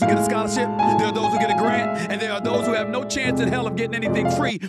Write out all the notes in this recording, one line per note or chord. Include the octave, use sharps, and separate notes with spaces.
A2 G#3 F5
A5
G#5
A2 G#3 A5
G#5
F5
G#5
A2 G#3 E5
F5
E5
A2 G#3 E5
D5
E5
F2 C3 F3 G#3
F2 C3 F3 G#3 D5
F5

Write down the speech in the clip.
who get a scholarship, there are those who get a grant, and there are those who have no chance in hell of getting anything free